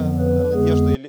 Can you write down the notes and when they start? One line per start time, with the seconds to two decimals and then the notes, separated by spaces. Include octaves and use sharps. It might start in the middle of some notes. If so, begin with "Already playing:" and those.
Already playing: F2 D3 F3 B3
0.19 B4
0.52 F2 D3 G#3 B3 G#4